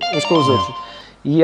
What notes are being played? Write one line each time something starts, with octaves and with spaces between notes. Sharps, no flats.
F5
D5
A#5
C6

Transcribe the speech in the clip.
uns com os outros. E